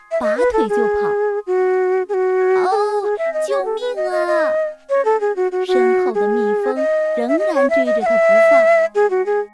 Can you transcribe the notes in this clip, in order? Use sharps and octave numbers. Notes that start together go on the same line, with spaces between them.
E5
D#5
B4
A4
G#4
F#4
G#4
F#4
A4
G#4
G#4
E5
D#5
C#5
A4
B4
D#5
D#5
D#5
C#5
A4
G#4
F#4
F#4
F#4
G#4
D#5
E5
D#5
C#5
E5
D#5
F#5
E5
G#4
F#4
G#4